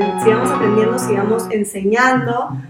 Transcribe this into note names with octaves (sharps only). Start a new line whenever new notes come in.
F#3 G#5
B2
D#6
F#3 D#6
C#6
B2
F#3
B2
F#3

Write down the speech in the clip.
sigamos aprendiendo, sigamos enseñando,